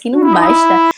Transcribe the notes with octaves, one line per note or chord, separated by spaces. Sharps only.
F#4
E4
D#4
E4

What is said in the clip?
que não basta